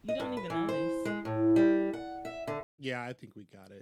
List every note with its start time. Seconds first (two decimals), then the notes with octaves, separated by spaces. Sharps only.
0.08 D#5
0.20 G2
0.37 B4
0.50 E3
0.69 C5
1.05 G#3
1.25 A2
1.56 G3
1.94 F#5
2.25 E5
2.47 D3